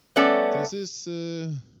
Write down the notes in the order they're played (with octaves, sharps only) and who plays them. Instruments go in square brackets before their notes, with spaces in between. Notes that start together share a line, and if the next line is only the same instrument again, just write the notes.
[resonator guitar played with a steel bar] G3 A3 B3 C#4 A4 D5